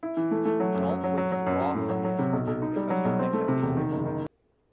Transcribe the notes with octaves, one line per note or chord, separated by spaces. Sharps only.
E4
E3
A3
A3
F#3
F#2
F#3
F#3
F#3
F#3
F#2
F#2
A2
F#3
F#3
C3
B1
B1
D#4
G3
F#3
B1
C4
A3
C3
E1
D#3
F#1
D#3